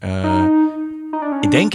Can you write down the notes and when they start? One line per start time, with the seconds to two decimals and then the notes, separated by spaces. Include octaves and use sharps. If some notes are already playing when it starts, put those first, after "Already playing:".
0.24 D#4
1.13 D#4
1.22 D4
1.32 C#4
1.42 D4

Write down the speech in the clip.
Uh, denk